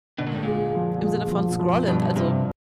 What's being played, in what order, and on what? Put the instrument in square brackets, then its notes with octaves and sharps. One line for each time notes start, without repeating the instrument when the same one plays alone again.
[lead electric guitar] B2 [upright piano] D3
[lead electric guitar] A#2
A2
[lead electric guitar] A#2 [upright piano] G#3
[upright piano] F3
G#3
F3
F3
[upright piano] G2 [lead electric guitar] B2
[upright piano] G2 [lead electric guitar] C3